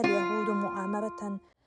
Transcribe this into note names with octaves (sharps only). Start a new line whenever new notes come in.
F4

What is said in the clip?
اليهود مؤامرة